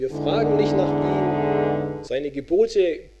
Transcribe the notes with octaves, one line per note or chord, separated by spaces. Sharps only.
E2 G#2 D3